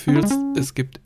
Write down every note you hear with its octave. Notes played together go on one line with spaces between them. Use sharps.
C4
E4
G#3
C#4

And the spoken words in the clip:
fühlst, es gibt